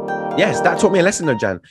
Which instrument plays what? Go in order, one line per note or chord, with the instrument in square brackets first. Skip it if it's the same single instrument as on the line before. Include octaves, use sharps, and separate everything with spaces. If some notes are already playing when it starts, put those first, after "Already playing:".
Already playing: [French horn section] F2 D#3 G3 A#3
[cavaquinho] G5
F5
G5
G5
A#5
G5
A#5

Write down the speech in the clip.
Yes, that taught me a lesson, though, Jan.